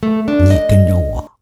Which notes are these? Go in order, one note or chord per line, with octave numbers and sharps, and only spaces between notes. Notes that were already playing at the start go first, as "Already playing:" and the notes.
A3
D4
D#5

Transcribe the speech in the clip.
你跟着我